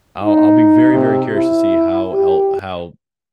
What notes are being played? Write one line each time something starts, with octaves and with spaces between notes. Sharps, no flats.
D#4
C3
E4
G4